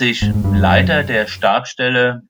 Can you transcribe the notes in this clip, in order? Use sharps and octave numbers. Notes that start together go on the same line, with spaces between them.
G#2
G#2
G2
F#2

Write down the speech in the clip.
ich Leiter der Stabstelle